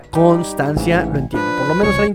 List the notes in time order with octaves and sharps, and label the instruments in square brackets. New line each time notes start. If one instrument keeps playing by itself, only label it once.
[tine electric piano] G3 D#4 G4
[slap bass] A1 [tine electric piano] G#2 C#3 E3
[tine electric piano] F3 [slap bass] D4 [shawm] B4
[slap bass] C2 C#3 G3 [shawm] C#5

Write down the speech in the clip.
constancia, lo entiendo. Por lo menos alguien